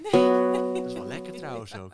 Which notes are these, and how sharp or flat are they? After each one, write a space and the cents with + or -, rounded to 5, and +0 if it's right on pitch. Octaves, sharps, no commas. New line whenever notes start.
F#3 +0 B3 +10